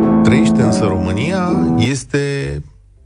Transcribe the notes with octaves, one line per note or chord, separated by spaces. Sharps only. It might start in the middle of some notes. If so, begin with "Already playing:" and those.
Already playing: E2 C3 E3 A3 C4
F#2 D#3 G3 D#4
E2 D#3 G3 B3